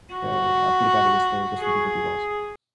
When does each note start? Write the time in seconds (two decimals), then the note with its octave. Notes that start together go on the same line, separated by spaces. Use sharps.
0.13 F#4
1.59 G#4